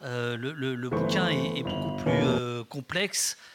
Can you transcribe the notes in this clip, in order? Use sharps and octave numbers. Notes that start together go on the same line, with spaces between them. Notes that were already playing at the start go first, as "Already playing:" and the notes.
G1 E3 A3 B3 C5 C#6
G1 F7 F#7
E2 B2 E3 A#3 B3 C#4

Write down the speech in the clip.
Euh, le, bouquin est, beaucoup plus euh, complexe